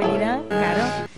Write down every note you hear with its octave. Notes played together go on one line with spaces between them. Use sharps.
A2 E4 A4 C#5
G2 D#3 G#3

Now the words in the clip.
estabilidad, claro.